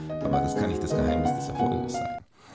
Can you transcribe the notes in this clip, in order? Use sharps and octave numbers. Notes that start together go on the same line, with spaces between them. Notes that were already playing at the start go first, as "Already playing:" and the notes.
Already playing: D#2
D#5
C#3 G#3 B3
F#5
G#2 G#4
F#4
D#3 G#3 B3 D#5
F5
C#2 F#5
G#5
B2 A#3 F#5
F5